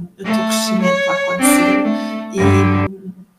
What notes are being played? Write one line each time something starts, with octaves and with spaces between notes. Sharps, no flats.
A3
C#5
C4 D4
A3
G2 D3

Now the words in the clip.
o teu crescimento acontecer e,